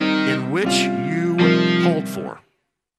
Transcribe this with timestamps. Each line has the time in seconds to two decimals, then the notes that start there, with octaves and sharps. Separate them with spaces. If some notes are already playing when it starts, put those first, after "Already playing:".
Already playing: D#3 G3 C4 D#4
0.63 C3 G3 C#4 F4
1.40 C3 D#3 F3 G3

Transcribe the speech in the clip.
in which you called for.